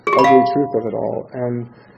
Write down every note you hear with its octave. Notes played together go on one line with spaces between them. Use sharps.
G#4
G4
B5
F5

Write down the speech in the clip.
ugly truth of it all, and